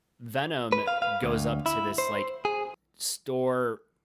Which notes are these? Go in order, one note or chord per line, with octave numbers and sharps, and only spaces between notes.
B4
F5
F5
D2
E4
C5
G#4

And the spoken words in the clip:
Venom goes up to this like store,